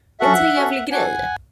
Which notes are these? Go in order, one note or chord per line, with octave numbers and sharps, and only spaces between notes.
C#4 F#4 A4 E5 F#5
C#4 F#4 A4
D4 F#4 A4 F#5 G#5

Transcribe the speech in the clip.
Det är en trevlig grej.